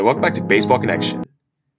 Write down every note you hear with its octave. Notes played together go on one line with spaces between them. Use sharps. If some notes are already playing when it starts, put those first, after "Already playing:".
A#3
G#2 F3 G#3 B3
G#2 D#3 G#3
A#2 F3 G#3 B3 D#4